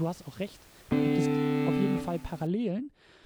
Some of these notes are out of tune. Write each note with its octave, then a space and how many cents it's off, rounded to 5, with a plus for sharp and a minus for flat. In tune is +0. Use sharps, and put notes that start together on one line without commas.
D3 +0 C4 -30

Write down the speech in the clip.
du hast auch recht, da gibt es auf jeden Fall Parallelen.